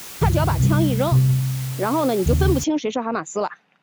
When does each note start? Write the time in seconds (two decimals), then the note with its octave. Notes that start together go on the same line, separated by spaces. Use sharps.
0.21 C#2 G2 D#3
0.60 C3 G3
1.12 C3
2.26 D#2 C#3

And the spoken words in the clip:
他只要把枪一扔，然后呢，你就分不清谁是哈马斯了，